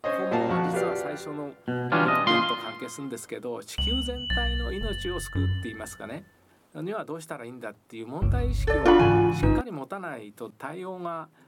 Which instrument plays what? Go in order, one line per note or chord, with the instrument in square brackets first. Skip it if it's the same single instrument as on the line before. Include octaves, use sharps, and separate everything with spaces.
[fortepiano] C#4 C5 C#5 D#5
A#2 A#3 F5 A5
F2 F#4
F4 G4 B4 D5 F5
[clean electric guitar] B2
E3 G3 C#4 D4 F4
D#5
A#2 F4 C6
[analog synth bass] C#2 [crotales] F#7
[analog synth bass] B1 [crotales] A6
[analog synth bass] F#1
F#2
[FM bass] G1 [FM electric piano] C#2 C#3
[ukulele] A4 D5
[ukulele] D4 F#4 B5 [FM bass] F4
[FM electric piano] G#2 C#3 E3 [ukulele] G#5
[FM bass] G#1 [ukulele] D#4 [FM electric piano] B4